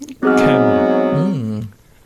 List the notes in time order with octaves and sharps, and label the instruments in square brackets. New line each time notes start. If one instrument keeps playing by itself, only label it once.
[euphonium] G#2 [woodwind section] F#3 B3 [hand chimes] C4 G#4 F6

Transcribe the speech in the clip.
camera. Mm,